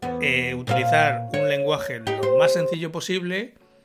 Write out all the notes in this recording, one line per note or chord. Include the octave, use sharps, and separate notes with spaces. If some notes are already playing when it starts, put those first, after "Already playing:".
E2 B3
A#2 C5 F5
C#5
D#4 G4
C5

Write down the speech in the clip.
eh, utilizar un lenguaje lo más sencillo posible,